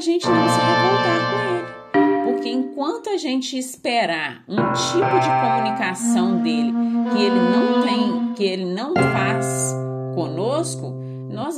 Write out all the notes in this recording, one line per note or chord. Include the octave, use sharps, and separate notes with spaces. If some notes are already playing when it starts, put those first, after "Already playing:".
B1 A#2 F3 A4 C5 D5
D4 G4 F5
F1
C3
A#3
B3
C3 F5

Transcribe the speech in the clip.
gente não se revoltar com ele. Porque enquanto a gente esperar um tipo de comunicação dele que ele não tem, que ele não faz conosco, nós